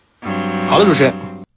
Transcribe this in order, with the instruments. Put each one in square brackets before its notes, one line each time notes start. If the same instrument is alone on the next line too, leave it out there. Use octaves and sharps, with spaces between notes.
[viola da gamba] G2 F#3 C4